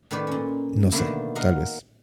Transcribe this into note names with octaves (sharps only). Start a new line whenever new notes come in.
A2 D#3 B4 D5
A#2 C#4
B2 D3 D#3 A3 A#3 E4
A#4 D#5 F5 F#5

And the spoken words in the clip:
No sé, tal vez.